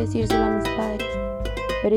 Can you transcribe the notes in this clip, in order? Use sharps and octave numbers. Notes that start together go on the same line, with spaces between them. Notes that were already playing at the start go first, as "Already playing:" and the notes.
Already playing: D#4
E4 G4
B4 D#5
C5 E5
B4
C5
B4 D#5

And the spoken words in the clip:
decírselo a mis padres, pero